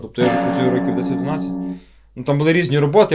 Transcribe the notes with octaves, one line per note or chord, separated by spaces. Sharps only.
F3 F#3 C#4 A4 D5 F5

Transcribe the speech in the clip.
Тобто я вже працюю років 10-11. Ну там були різні роботи.